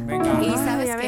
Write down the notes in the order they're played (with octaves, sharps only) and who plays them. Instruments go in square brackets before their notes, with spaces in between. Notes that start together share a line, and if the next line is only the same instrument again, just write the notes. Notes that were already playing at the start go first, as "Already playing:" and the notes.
Already playing: [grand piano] A#2
F#4
E4
A#2 D#4
E4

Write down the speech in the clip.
Venga. Y- Ay, sabes a qué?